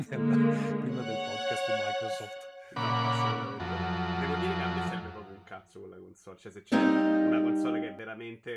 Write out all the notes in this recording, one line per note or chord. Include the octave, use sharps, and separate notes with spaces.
D3 G#3 A#3
C#5 F#5
A#2 C#3 F#5 B5 D6
F2 F#3
G3 C4 D#4 D#5 F5